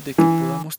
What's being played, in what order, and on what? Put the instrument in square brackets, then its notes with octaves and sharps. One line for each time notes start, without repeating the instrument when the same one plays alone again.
[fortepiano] E3